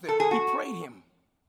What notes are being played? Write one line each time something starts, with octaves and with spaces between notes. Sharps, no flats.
A4
G#4
F#4